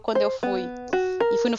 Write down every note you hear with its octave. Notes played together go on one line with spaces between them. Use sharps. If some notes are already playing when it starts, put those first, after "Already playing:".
C5
B3
F#4
A#4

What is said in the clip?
quando eu fui. E fui no